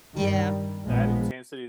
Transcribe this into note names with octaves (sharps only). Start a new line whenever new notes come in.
G2 D#3 G3
A#1 A#2 F3 G#3 B3